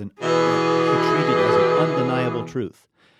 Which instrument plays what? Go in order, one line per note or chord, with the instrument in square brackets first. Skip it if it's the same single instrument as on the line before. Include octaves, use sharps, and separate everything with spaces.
[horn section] B2 E3 [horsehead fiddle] G#4